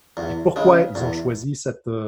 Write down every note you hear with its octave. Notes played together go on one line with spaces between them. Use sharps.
E2
C#3 G#3
E2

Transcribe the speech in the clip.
Et pourquoi ils ont choisi cette,